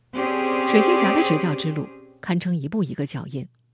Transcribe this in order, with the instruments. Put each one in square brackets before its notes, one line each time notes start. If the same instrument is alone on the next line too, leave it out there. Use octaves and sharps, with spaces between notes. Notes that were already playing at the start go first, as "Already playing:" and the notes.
[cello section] C4 C#4 G4 G#4 D5